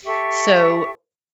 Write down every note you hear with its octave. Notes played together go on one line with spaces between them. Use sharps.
G4 A4 E5 C#6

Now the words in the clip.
So